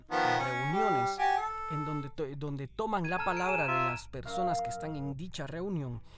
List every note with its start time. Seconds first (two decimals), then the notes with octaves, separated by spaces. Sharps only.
0.11 D#3 F3 B3
0.39 C#4
0.72 G3 G4
1.18 F#4 G4 G#5
1.37 A4
3.04 G#6 D#7
3.18 A4 A5 A#5 F6
3.33 A#5 D7
3.46 G#4 D#7 E7
3.68 F4 E5
4.25 F#2 A#4 F5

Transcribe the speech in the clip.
a reuniones, en donde, donde toman la palabra de las personas que están en dicha reunión